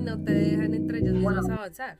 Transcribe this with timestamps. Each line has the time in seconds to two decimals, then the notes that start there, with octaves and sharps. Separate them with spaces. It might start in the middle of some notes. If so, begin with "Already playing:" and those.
Already playing: F#2 D#3 G#3 B3
0.28 F#2 D#3 G#3 B3 E4
1.01 B1 B2 F#3 B3